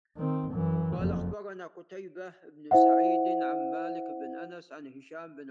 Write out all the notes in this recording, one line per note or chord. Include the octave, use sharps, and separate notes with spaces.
D#3 C4
F#2 E3
F#1 F2
E4 C5 E5 F#5